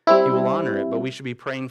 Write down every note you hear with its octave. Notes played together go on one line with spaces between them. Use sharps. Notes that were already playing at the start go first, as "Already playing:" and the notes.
G3 C4 E4